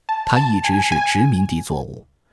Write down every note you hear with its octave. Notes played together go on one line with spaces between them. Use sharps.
A5
A5
G#5
G#5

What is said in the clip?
它一直是殖民地作物。